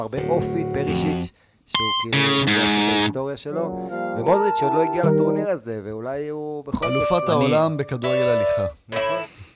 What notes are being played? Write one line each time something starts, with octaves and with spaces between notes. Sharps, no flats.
D1 A2 F#4
F2
C6
C#3
G#2
A#2 C#3 F#3
F3 G3 A#3 F5
A#4 A5
E4 G4
D#3 G3 A#4
D5
B4 C#5 D5 E5
A2 E4 C#5